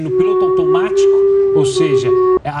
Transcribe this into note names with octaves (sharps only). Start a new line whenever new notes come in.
F#4
G4
F#4
G4
F#4